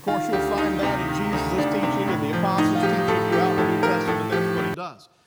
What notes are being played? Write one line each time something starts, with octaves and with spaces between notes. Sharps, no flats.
D#3 F4
D2 G4
D2 D#4
C3
D#3
D2
D2 D4
C3
A2
F3
A2 D#4
F4
F3 G4
A2 A4
F3 G4
A2 A4
F3 A#4
A2 A4
F3 G4
A2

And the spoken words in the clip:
course, you'll find that in Jesus' teaching and the apostles' teaching throughout the New Testament, and that's what he does.